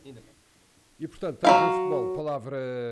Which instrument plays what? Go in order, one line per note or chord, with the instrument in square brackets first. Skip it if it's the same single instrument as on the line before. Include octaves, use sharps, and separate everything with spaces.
[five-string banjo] F#3 E4 F5